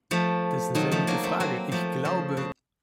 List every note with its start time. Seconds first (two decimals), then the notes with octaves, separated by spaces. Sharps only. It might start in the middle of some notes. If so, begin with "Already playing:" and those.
0.11 F3 A3
0.75 D#3 F#3
0.92 F3 A3
1.07 F#3 A#3
1.23 A3 C4
1.40 F#3 A#3
1.72 F3 A3
2.05 C#3 F3
2.37 C#3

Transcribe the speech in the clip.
Das ist eine sehr gute Frage. Ich glaube,